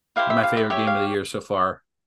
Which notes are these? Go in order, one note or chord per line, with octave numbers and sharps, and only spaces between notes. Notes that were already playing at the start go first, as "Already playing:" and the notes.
E4 G4 C5 F5
E5
F5
E5
G4 C#5 E5
F5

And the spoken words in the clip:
my favorite game of the year so far,